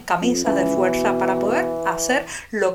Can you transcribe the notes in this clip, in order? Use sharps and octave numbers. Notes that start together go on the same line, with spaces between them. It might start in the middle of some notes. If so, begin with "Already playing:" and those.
F2
C#2 E3
B2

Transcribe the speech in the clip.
camisas de fuerza para poder hacer lo